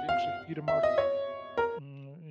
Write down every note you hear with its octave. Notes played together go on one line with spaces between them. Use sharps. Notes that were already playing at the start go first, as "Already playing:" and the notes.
Already playing: F#5
F5
E5
D#5
C#5
A#4